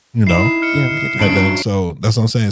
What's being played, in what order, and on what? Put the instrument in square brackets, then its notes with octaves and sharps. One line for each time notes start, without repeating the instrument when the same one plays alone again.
[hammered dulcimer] D#4 E4 [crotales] C7 E7
[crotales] F6 C#7
[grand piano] G2 C#3 F#7 [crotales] C7 D7
[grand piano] G2 F#3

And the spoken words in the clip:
You know. Yeah, we could do that. And that. then so that's what I'm saying.